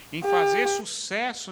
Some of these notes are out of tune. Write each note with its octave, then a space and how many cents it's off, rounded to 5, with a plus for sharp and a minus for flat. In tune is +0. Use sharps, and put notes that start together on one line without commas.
G4 +35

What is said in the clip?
em fazer sucesso